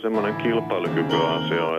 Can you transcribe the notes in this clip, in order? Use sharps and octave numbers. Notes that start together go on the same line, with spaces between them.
A2 D3 E3 E4
D#2 C#3 C4 E4
A#4 F#7 G7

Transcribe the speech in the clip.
semmoinen kilpailukykyasia ole,